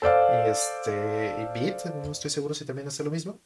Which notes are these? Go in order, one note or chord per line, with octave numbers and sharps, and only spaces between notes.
A4 C5 D5 F5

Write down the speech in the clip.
Y este, y Bit, no estoy seguro si también hace lo mismo.